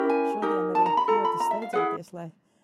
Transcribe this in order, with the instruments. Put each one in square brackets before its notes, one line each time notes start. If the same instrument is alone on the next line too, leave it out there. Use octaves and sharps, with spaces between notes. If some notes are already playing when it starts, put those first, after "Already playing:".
Already playing: [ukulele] C#4 E4 G4 A#4
G#5
D#4 G4 A#4
A5
A#5
B5
F4 A4 A#5
B5
A#5
E5
F5
E4 G#4 B4 F#5